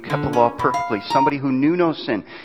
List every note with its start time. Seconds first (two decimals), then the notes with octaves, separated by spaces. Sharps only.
0.10 D3
0.33 C#4
0.59 B2
0.74 F5
1.10 A#5